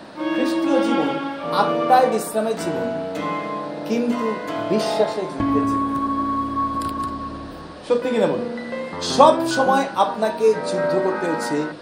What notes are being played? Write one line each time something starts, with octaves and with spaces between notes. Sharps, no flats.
D#4 E4 C#5
C#4
E2 D3 E3 A#3 D5
F#2 E4 A#4 F#5
D3 E3 F3 G#3 C5 E5
B3 B4 C5 D#5 F5
B2 D3 F3 E4
B2 F3 G#3 A3 G#4 A4
D1 A2 C#4 C#6
B4
A#3
B6
C5
F2
C3
E4
F#6
G3
A#3
G2 C3 G5
F#3 C4 F#4 D#5
G#3 C4 D4 D#5
A#3 A#4 C5 D#5
F4 B4